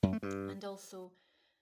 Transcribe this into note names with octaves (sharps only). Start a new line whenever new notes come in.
F#2
A3
G2